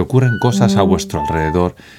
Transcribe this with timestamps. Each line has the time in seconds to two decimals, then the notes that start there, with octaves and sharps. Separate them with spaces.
0.23 F#6
0.52 G3
1.13 A5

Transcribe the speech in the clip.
ocurren cosas a vuestro alrededor